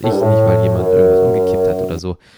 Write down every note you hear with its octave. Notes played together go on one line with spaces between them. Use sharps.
A2
G2
A2
F#2